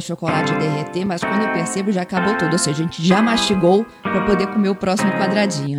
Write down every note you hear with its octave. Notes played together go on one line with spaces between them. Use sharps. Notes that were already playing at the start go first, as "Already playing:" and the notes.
D3 G3 C4 F4 A4
A3 C4 D#4 F#4
A3 C4 F4 A4 C5
G3 B3 E4 G#4 C5
G3 A#3 D#4 F#4
C#3 F3 G#3 C4 D#4